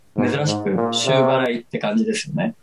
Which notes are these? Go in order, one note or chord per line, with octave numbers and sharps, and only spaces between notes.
G#2
G#2
A#2
C3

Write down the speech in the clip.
珍しく週払いって感じですよね。